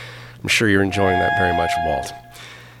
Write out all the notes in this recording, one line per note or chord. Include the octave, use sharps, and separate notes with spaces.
F5 G#5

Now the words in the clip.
I'm sure you're enjoying that very much, Walt.